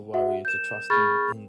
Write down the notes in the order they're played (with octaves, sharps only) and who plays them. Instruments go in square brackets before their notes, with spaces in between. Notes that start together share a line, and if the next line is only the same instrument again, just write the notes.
[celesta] F#4 E5 F#5
G6 E7
G#4 B5 C#6 F6 G6 A6